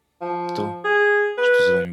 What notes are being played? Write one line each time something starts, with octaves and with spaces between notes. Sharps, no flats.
F3
G#4
B4